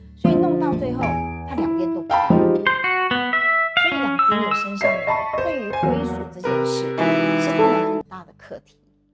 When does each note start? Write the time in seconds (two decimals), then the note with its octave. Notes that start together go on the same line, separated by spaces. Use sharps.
0.25 D3 F3
0.72 A#1
0.99 E2 G#5 D7
1.58 E4
2.10 F5 G5 A5 B5
2.30 F3 G#3 D#4 F4 G4
2.67 C5
2.84 F#4
3.11 B3
3.33 E5
3.77 F5
3.92 C#4
4.19 E6
4.32 G#3
4.51 E6
4.81 C#5 D#5 E5 C7
5.07 D#5 A5 B5 C#6
5.33 C5 D#5
5.70 C5 G#5
5.82 E2 F#3 A#3
6.44 C3 A#4 B4
6.98 E3 G#3 D#4 F#4
7.59 A4